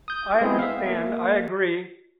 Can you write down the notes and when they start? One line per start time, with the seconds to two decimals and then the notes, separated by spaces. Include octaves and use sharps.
0.08 D#6 G6
0.41 G#3 B3 C4 E4 G#4
0.59 E5 F5
0.89 A#3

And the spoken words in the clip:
I understand, I agree,